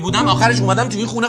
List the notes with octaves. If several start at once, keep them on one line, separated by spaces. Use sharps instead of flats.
B2
D4
B2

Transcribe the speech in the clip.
بودم آخرش اومدم تو این خونه